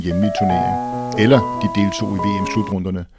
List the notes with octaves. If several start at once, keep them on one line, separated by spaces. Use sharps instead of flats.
D5
E5
F#5
B2 G#5
B2
B2
A3
B2 B5
E4
E4
B2
G#3 B5
C#4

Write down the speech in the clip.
hjemlige turnering. Eller de deltog i VM-slutrunderne,